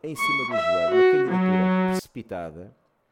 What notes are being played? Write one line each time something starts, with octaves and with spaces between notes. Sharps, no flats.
C#6
E5
F#4
F#3